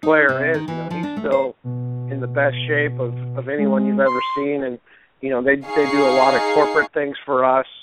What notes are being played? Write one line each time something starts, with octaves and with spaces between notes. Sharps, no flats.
D#4
C3
D#3
E3
F3
D4
A3
C5
B2
G#3
C6
D#4 G#4 F5 C#6 C7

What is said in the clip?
Player is, you know, he's still in the best shape of of anyone you've ever seen, and you know they they do a lot of corporate things for us.